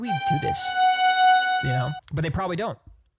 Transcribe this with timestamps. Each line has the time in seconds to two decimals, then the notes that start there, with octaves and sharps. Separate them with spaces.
0.10 G5
0.60 F#5